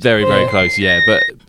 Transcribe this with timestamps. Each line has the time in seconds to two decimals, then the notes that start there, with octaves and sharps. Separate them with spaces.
0.21 C5
0.50 C7
0.84 A#6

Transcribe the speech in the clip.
very, very Yeah. close, yeah. But